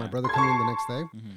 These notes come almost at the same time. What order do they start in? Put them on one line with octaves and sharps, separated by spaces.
C6 G#6 A5 C#6 C7